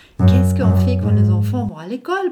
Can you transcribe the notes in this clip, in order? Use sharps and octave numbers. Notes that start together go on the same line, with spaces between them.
F#2
F#2
G#2